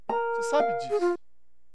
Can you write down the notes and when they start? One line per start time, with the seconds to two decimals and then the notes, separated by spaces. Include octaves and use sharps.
0.09 A#4 A#5
0.60 F5
0.90 G#4
1.00 F4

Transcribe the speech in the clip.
Você sabe disso.